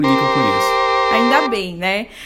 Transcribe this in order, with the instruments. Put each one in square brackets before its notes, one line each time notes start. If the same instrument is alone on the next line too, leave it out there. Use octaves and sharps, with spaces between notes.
[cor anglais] G4 [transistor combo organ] A#4 C5